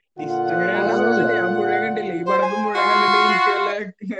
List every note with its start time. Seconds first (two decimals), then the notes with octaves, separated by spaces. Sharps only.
0.18 A#2 D3 F4 F#5
2.26 C5
2.42 G#5
2.75 F4 F#4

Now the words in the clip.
അങ്ങനെയാണ് ഞാൻ മുഴുവൻ കണ്ടില്ലേ? ഈ പടക്കം മുഴുവൻ കണ്ടിട്ട് എനിക്ക് വല്ല